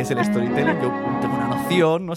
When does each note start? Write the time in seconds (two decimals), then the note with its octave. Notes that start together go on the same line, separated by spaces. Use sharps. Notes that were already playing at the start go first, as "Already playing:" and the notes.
Already playing: G#2 F#3 D#4 F#4
0.20 G#3
0.47 G#2 F#3 B3 D#4 F#4
0.77 C#4
1.05 C#2 C#3 G#3 B3
1.64 C#3 G#3 B3